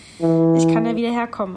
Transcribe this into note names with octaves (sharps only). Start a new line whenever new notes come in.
E3